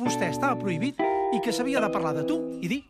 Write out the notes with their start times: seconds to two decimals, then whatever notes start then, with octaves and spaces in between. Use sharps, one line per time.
0.06 B2 D4 A4
0.99 E4 F4 G4 A#4
1.47 E3
1.77 C4 D#5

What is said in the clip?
vostè estava prohibit i que s'havia de parlar de tu i dir